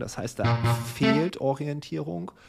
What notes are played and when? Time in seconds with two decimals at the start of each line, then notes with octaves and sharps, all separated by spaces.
0.44 A#2
0.64 A#2
1.03 A3